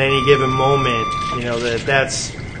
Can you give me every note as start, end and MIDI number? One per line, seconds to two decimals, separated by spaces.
0.09 1.37 86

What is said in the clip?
any given moment, you know, that that's,